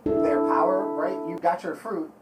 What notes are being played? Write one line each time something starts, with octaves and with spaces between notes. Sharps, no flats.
D4 E4 A4